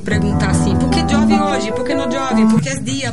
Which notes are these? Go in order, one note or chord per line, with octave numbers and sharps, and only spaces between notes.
E2
D3
E2
E2
G3
A2
G3
E4
B4
E4
E4
A3